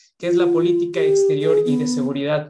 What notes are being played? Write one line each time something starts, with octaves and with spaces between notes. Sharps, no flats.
F4
G4
G#4
B3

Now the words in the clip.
que es la Política Exterior y de Seguridad